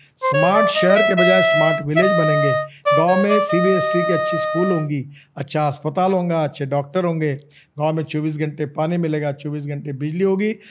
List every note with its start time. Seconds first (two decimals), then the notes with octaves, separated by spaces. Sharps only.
0.23 C5
0.34 C#5
0.54 D5
0.76 D#5
0.89 D#5
0.96 E5
1.18 E5
1.96 E5
2.02 D#5
2.86 D5
3.08 C#5
3.29 D5
3.49 D#5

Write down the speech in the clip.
स्मार्ट शहर के बजाय स्मार्ट विलेज बनेंगे। गाँव में सीबीएसई की अच्छी स्कूल होंगी। अच्छा अस्पताल होगा, अच्छे डॉक्टर होंगे। गाँव में 24 घंटे पानी मिलेगा 24 घंटे बिजली होगी